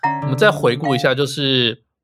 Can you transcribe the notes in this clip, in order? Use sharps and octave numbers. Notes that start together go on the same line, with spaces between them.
D3 C#4 E5 F#5 A#5 B6
D3
F5 G5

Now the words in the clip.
我们再回顾一下，就是